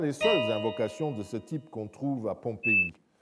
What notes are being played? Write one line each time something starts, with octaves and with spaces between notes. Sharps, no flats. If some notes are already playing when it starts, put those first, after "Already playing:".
D#5 A#5 B5
E7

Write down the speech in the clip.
les seules invocations de ce type qu'on trouve à Pompéi.